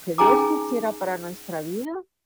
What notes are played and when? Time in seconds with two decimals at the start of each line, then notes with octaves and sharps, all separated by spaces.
0.18 C#4 D#4 G#4 G#5 A#5 D6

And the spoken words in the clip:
que Dios quisiera para nuestra vida,